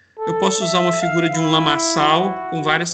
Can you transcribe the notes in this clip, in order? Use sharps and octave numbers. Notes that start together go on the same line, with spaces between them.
A4
E5
F5
E4
F#4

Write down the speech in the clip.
eu posso usar uma figura de um lamaçal com várias